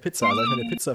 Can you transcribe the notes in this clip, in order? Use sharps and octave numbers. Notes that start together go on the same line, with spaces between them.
A#3 C6
D6
E6
D6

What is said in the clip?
Pizza. Also habe ich mir eine Pizza